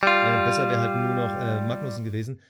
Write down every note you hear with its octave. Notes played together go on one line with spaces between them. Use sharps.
G3 F4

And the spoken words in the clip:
Äh, besser wäre halt nur noch äh, Magnussen gewesen.